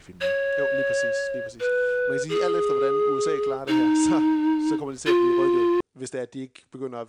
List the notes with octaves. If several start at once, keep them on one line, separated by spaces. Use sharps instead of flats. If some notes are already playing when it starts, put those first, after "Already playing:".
C#5
B4
G#4
D#4
F4